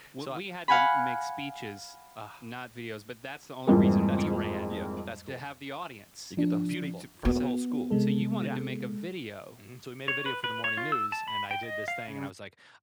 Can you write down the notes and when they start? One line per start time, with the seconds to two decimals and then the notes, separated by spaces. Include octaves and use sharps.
0.68 F5 F#5 G#5 B5
3.67 F2 G#2 E3 G3 A#3
6.37 F3 D4
7.25 B3 F#4
7.90 C3 G#3 A4
10.08 C#5
10.26 B4
10.44 B4
10.64 C#5
10.77 F4
10.92 E6
11.12 A5
11.28 B5
11.51 G5
11.63 D#5
11.88 F5
12.08 C#3